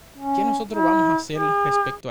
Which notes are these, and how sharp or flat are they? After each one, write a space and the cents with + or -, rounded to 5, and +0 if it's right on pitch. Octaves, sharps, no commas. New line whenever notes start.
C#4 +0
E4 -40
G#4 -45